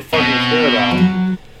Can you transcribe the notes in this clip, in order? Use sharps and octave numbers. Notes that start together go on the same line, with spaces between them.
B2 C4
F3
F#3